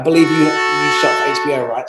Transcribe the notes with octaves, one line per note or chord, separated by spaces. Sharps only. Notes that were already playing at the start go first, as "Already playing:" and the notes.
F#4 A4